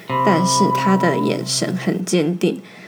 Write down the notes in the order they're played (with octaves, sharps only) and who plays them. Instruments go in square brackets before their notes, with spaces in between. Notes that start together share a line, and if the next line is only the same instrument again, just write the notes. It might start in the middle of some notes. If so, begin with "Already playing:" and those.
[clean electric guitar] C3 [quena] B5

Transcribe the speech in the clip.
但是她的眼神很坚定，